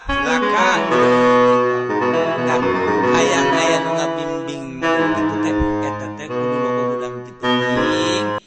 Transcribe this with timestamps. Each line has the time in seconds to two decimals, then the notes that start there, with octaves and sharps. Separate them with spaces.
0.09 C#4
0.25 B3
0.42 G#3
0.58 F#3
0.74 E3
0.90 B2
1.89 G#2
2.01 B2
2.13 E3
2.25 E3
2.37 B2
2.49 B2
2.61 F#2
2.74 F#2
2.87 G#2
3.03 B2
3.19 C#3
3.36 C#3
3.52 E3
3.68 E3
4.82 E3
4.99 G#2
5.15 G#2
5.31 G#2
6.29 B2
7.43 B2
7.60 B2
7.76 G#2